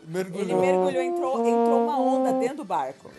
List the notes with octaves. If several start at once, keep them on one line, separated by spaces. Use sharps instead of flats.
F#3
F4
A#3
C4